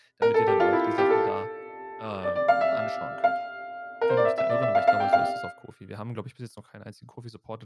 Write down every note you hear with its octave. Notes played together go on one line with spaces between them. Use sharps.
A#4
A4
G4
F4
E4
G4
A4
D5
D5
F5
E5
F5
A#4
C5
D5
E5
E5
D5
E5
F5
F5
G5
F5